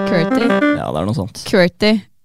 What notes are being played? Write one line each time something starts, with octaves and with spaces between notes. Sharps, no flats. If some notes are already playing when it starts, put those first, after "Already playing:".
Already playing: G3
C4
A#3
G3
D4